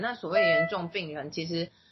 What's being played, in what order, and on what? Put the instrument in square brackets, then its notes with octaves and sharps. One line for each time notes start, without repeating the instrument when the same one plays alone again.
[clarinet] E5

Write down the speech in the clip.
那所谓严重病人，其实